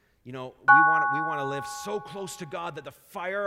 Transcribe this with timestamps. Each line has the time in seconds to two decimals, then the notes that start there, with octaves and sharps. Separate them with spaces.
0.68 G#5 C#6 F#6